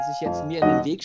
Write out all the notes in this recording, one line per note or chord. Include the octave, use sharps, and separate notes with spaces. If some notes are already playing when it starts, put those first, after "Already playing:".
Already playing: F5 G#5
F2 F3
D#2 D#3 F#3 D#5 F#5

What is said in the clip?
sich jetzt mir in den Weg